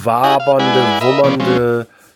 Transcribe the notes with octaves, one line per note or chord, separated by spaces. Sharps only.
E4 G4 G#4 D#5 F#5 A#5
F5
G#3 E4 B4 D5 F#5 G#5
A#4 D#5 E5 B5
C3 F3 B3 C#4 D5
F3 G#3 C4 C#4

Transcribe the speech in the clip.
wabernde, wummernde,